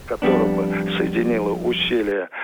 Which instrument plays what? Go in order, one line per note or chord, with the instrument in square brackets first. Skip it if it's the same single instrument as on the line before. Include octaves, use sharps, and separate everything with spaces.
[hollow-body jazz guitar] F2 G3 B3 D4